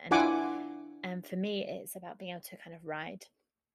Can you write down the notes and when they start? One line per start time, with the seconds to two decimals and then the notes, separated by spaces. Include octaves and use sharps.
0.11 D4 E4 F4 F#5 G#5 D6